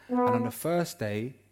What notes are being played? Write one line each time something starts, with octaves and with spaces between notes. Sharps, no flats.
B3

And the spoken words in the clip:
And on the first day,